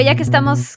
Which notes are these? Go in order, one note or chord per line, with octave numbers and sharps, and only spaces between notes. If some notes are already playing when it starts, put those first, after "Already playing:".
Already playing: A#2
B2
B2
B2